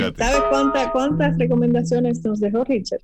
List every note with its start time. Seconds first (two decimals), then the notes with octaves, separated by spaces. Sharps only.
0.34 G#4 E5 A#5 D#6
1.11 E3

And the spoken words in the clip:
¿Sabes cuántas cuántas recomendaciones nos dejó Richard?